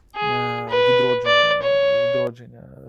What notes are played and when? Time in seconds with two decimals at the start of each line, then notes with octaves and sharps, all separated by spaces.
0.16 G#4
0.69 B4
1.26 D5
1.62 C#5